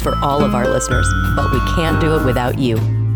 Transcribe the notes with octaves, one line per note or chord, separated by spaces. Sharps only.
E6
G#3
C5
F6 F#6
C#6
G2 D#3